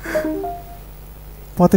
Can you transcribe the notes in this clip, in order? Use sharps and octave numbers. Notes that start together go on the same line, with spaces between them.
E4
D#5
D#4
G4
F5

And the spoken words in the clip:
Poate